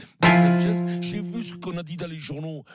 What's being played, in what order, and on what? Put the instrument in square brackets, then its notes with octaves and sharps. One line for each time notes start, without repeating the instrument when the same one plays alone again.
[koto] F3 E4 F4 G#5